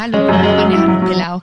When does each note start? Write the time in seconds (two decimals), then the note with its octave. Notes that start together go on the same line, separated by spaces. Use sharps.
0.14 G#3 C#4
0.29 F#2 F#3
0.43 F#2 G#3
0.58 F#3
0.73 E4
0.88 F#3
1.02 F#3